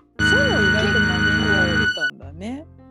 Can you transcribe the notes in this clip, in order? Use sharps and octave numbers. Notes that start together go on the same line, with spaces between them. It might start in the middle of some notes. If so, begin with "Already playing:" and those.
D#2 G#2 F#6